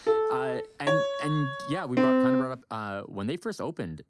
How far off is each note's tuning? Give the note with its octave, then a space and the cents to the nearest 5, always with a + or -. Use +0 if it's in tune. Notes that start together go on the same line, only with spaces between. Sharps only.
A4 -10
C#5 +5
C4 -20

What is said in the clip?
Uh, and and yeah, we brought kind of brought up uh, when they first opened.